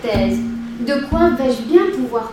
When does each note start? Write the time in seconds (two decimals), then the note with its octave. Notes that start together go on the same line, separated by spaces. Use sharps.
0.14 A#3
1.12 A#3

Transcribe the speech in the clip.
thèse, de quoi vais-je bien pouvoir